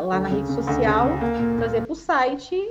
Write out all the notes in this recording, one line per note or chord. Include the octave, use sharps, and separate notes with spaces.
D2
C#3
C#3
D2
C#3
C#3
A#3
A#2
A#2